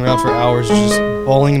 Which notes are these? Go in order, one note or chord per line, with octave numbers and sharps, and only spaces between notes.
E4
G#4
G#3
D#5